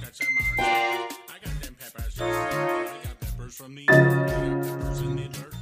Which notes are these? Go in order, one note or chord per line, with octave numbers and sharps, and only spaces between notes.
C7
F4 F#4 A#4 D5 G5
D#4 F4 A4 C#5 D#5
C#3 F3 F#4 D#5 A6